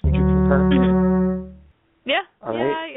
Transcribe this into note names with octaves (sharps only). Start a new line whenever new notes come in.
D2 F#3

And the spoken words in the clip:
Would you concur? Mhm. Yeah, All yeah, right.